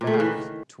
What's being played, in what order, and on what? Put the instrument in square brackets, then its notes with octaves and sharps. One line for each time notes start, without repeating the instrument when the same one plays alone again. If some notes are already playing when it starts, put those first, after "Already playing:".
[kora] A#2
A3
C#3
E3
D#3